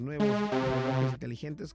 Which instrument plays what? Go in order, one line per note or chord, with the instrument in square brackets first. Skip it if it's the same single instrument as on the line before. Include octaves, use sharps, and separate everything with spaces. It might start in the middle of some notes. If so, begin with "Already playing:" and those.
[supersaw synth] G#3
C3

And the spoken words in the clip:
nuevos relojes inteligentes